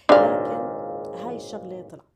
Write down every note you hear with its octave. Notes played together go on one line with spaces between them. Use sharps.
G#1 C#2 A#2 D4 F5